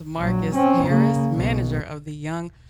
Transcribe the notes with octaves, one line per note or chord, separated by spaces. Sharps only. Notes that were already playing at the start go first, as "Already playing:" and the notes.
A#1 F#3
C4 C#4
C#3 A#3
B1 B2